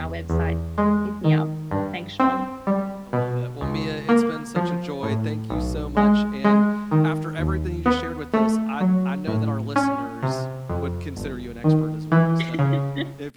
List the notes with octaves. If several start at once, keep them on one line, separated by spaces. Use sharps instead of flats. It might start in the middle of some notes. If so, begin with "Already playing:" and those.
Already playing: E2
E2
G#3
D#3
G2
C4
G3
B2
C#2
A#3
F3
A2
B1
G#3
G#3
D#3
D#2
B3
A3
F#3
A2
C#4
C3
F2
G1
D#3
E3
C#3